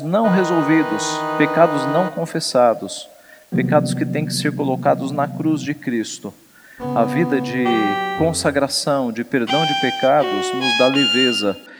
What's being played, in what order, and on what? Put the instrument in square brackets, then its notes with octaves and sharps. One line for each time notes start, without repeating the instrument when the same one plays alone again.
[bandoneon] D#3 E3 D#4 B4 D#5
[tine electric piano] C3 D#3 F3 F#3 A#3 B3
[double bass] C#3 B3
[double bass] F#3 [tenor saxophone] G4
[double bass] F2
[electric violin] G5
F#4
G#5
F6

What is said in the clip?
não resolvidos, pecados não confessados, pecados que têm que ser colocados na cruz de Cristo. A vida de consagração, de perdão de pecados, nos dá leveza,